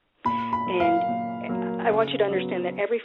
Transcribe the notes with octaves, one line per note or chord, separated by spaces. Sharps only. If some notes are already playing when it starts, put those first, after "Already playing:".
A#2 B5
B5
F#3 A#3
F5
A#2
F#3 A#3
C#3
F#3 B3